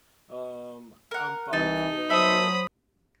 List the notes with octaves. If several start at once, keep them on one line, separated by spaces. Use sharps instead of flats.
A#4 F#5
C2 E3 D#4 A5
F#3 A4 C5 E5 B5 D#6